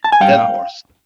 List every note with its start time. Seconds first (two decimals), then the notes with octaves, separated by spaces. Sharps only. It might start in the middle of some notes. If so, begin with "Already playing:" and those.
0.04 A5
0.12 G#5
0.20 G2 F5 G5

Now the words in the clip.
Dead Ja. Horse.